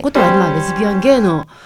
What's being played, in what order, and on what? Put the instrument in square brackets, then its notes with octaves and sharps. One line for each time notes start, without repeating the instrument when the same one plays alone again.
[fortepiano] G3 C#4 G4 C5